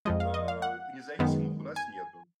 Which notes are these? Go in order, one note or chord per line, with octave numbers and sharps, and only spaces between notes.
F2 F3 G#3 D#5
F5
D#5
F5
F#5
F#2 D#3 G#3 B3
G#5